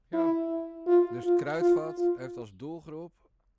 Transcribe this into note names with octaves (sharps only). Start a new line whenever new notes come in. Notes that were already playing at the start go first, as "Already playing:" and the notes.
E4
F4
F4
F4
F4